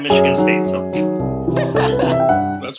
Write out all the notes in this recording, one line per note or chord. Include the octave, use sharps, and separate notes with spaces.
F#2 G#4
D#3 F#3
F#2
D#3 F#3
C2
C3 E3
C2 A4
B4
C3 E3
E5
G5
G2 F#5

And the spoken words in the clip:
Michigan State, so. That's